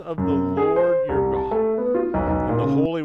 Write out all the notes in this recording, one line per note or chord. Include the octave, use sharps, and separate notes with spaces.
F#2
G#4
C5
C2
A5
A3
B3
F4
B1
B1
A#2
C#3